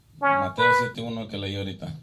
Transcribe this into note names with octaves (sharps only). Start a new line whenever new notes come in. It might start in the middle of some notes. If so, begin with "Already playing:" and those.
C#4
B4